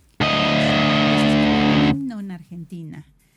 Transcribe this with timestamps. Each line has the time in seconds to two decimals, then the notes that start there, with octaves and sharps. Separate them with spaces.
0.21 D2 D#5